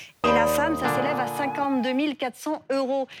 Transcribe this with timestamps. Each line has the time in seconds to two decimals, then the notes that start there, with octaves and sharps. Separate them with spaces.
0.24 D#2 C5 D5 G5 B5 D#6
0.84 A#2 D3 D4 G#5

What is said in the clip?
et la femme, ça s'élève à 52 400 euros.